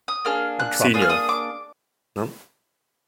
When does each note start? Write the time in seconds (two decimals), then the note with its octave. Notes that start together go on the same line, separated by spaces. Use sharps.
0.08 D#6
0.25 A#3 D4 G#4 F6
0.60 F#6
0.94 A#3 D4 G#4 D#6
1.02 F6
1.10 D#6
1.29 D6